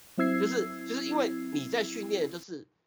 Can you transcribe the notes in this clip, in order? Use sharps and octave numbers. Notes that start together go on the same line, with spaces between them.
F#3 C4 E4 E6 G#6 C7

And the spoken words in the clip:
就是就是因为你在训练都是